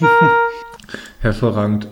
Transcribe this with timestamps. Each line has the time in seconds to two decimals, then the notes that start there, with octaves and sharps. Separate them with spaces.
0.03 A#4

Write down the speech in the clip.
Hervorragend.